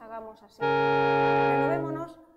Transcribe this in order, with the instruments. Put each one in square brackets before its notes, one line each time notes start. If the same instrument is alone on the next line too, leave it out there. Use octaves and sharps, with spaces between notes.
[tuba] C#3 [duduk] A#4 [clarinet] G#5